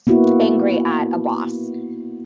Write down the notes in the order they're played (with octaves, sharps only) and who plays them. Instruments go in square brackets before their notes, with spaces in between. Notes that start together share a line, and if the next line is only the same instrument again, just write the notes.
[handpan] A#3 B3 E4 F#4